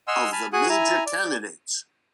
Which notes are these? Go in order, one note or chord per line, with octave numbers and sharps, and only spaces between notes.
D#5 F#5 G#5 C6 E6 F6
G#5 A5 B5 F6
F#4 G#4 F#5 G#5 D#6 F#6
E4 G#5 A#5
D5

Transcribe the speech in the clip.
of the major candidates